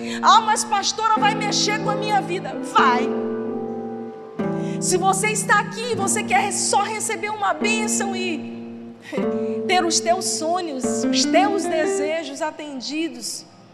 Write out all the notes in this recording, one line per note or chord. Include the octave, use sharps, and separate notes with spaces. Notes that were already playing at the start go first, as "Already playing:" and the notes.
Already playing: A#2 A#3
A2 E3 C4
A#2 A3
A2 E3 G3
A#2
A#2 A#3
G3
A#2 A3
A#2 A3
C4
D4
E4
F4
G4